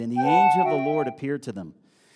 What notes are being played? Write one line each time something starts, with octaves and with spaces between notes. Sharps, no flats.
G5
B4 F#5 A5
F#4 E5 G5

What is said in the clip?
And the angel of the Lord appeared to them,